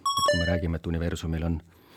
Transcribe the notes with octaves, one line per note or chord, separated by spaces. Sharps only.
C#6
C#6
D5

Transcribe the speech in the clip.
et kui me räägime, et universumil on